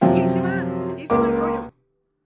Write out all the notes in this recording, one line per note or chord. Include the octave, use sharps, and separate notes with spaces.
F#2 C3 F3 C4 F4
C#2 A#3 D6